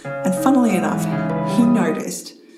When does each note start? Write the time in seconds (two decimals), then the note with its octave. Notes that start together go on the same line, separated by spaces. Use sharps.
0.05 C#3
0.37 D#4
0.69 G#2
0.91 E3
1.12 C#3
1.29 B4
1.50 G3
1.62 D#6
1.77 D#5